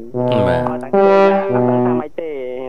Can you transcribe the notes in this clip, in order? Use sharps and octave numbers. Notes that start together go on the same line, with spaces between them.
B2
G3
B2